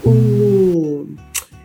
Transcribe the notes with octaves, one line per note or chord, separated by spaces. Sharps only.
B2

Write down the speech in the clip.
O.